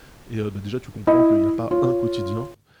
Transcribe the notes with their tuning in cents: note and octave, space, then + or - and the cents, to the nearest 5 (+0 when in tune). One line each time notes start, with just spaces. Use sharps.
E4 +0 D#5 +0
F4 +0 C#5 +0